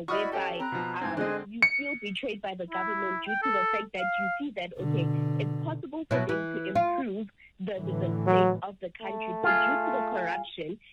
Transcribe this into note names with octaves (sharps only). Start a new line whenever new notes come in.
E4 F#4 D5 D#5 B5 C#6 D#6 F6
C#4 G4 A4 G5
C4 A#5 B5 F#6
B2 F3
G#2 E3 C4 G#6
D3 G#3 C4 G#4 C5 D#5 F#6
C#7
E4
G5
A4
F5
B2 D3
B2 F#3 E4
E3
F4
A2 D3 E3
F#3
A3
F4 G#4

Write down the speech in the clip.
whereby um, you feel betrayed by the government due to the fact that you see that, okay, it's possible for them to improve the, the, the state of the country, but due to the corruption,